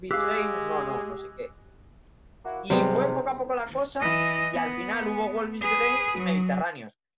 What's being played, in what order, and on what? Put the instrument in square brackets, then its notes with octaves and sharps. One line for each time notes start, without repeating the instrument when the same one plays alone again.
[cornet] G#3 [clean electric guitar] G4 F5 [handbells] D6 E6 F#6
[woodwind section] A#3 E4 F#4
[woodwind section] F2 G#2 [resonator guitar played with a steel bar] C3 [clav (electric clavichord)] F#3 G3 B3
[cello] E3 D#5
B3
G#4 B4
F#3